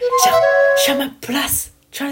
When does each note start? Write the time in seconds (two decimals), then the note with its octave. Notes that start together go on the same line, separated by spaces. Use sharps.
0.01 B4
0.11 C6
0.21 F#5
0.32 E5
0.42 C#5